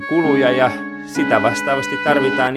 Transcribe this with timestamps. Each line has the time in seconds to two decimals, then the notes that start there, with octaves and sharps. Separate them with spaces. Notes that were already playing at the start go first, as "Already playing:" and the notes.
Already playing: C#5
0.24 D3 G#3 C#4
1.16 D3 G#3 C#4 B4
2.07 D3 G#3 C#4